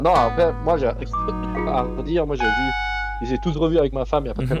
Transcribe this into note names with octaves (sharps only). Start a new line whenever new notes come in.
A2 B3
F#3 D#4 D6
F4 G#4 F5
F#5 G#5 F#6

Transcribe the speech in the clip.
Non, après, moi, j'ai à redire, moi, j'ai vu, ils ai tous revus avec ma femme il y a pas très Mhm.